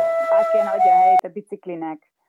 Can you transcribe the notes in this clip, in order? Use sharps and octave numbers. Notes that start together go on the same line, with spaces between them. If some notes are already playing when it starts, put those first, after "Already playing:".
Already playing: E5
F#5